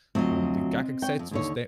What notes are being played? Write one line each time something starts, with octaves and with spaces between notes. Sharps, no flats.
D2 F#3 C4 F4 D#5
C#5 G5
F2
D#2 D3 C#5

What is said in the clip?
Und im Gegensatz von